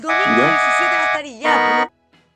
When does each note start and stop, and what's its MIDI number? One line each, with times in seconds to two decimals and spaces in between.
0.09 1.15 75
0.09 1.15 76
0.09 1.15 78
0.09 1.15 80
0.09 1.15 86
0.09 1.15 87
1.45 1.83 59
1.45 1.83 63
1.45 1.83 70
1.45 1.83 83
1.45 1.83 85